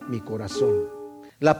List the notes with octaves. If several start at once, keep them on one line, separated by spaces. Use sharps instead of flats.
D4
D4 G#4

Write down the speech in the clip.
mi corazón. La